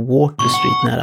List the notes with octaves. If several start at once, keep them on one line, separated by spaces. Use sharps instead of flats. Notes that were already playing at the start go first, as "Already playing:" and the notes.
B2 D3 C#6
F#5